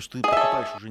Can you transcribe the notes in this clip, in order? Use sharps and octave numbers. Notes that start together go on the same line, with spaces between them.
G#4 A4 C#5 D#5 E5